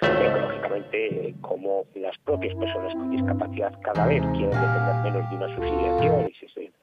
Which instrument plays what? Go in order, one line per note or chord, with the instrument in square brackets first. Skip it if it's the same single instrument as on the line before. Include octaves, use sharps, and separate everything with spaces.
[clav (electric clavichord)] G#1 C#2 A3 E5
[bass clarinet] F#2
E4
C4
G2
[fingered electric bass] D#2 E3 G#3 [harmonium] C3 [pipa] D#4 G#4 A4
[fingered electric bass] A#2 G3 [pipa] F#4 F5 G#5 [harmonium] G4
[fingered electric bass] C#2 C4 [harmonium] F4 F#4 A4
[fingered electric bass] G2 B2 E3 [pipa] D#3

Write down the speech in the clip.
pero que lógicamente, como las propias personas con discapacidad cada vez quieren depender menos de una subsidiación y si